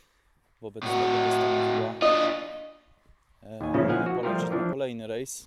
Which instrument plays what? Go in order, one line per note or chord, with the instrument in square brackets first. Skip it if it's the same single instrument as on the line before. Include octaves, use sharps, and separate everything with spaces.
[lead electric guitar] A2 F#4
[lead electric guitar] D4 F4 [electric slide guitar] D#5
[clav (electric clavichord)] D#2 G#5
A#2 C#3 F3 A#3 C#4 E4
F3 A#3 E4 F5 F#5 G#5
F#4
F3 G3 A3 F4 G4 A#4
E3 F3 D4